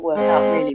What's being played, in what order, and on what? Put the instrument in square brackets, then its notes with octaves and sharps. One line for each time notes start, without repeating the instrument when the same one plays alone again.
[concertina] G#3 [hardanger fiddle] C4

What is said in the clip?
work out really